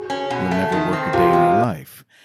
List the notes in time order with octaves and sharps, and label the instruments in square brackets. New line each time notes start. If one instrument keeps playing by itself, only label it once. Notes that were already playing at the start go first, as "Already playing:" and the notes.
Already playing: [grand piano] F#4 G#4
[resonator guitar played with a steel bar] C#4
B2
A3
D#3
C4
[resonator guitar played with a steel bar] C3 [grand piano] F4 G4
[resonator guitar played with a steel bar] G#3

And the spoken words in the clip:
you'll never work a day in your life.